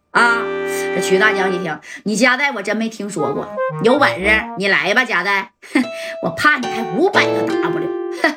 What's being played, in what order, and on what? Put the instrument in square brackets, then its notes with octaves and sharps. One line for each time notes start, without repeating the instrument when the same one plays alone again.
[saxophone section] F2 D4 G4
[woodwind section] G#4
G#3
C5
D#3
A#4
A#2
C2
A#3
[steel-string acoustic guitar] E5
A3 F#4 G5
D#2 A#2 E4 A4 B4
F4 G4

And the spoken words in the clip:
啊。这曲大江一听，你夹带我真没听说过，有本事你来吧，夹带，我怕你还五百个 W，